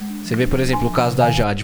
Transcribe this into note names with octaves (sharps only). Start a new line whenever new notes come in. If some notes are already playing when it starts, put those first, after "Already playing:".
Already playing: G#3
D4
F3
D4
F3
D4 G#5 C6
F3
C3
D#3 F5 G#5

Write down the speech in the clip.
Você vê, por exemplo, o caso da Jade.